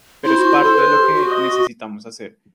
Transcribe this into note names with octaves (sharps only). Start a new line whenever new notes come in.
E4 C5
F#4
E4
A4
B4
A4
G4
F#4
D#5